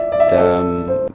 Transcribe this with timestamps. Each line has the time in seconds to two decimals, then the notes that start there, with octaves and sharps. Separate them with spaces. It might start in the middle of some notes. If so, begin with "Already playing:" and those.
Already playing: D5 E5
0.12 D5
0.20 E5
0.28 D5
0.38 A4
0.88 C5